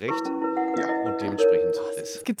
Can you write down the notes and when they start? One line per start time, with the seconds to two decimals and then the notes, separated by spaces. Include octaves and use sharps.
0.08 E4 B4 C#6
0.25 C#4
0.42 E4 B4
0.57 E4 F#5
0.68 F#5
0.74 B4 E5
0.89 E4 D#5
1.06 B4
1.22 D#4
1.39 A#4 C#5